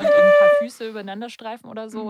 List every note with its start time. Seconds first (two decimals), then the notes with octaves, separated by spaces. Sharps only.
0.04 E5
0.07 D5